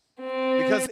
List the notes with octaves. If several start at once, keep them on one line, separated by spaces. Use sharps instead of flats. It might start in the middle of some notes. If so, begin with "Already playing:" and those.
C4